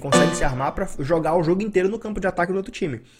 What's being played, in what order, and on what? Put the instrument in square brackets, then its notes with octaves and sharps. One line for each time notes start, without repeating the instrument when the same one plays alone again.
[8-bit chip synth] F3 B3 D5